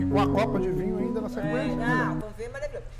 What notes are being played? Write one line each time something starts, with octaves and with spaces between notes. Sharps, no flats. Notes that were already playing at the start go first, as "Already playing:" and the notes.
Already playing: F#2
C#3
B3
F#3
F#3
B3
B3
D#3
B3
D#3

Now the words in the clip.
E com a copa de vinho ainda na sequência? É, não, com vinho é maravilhoso.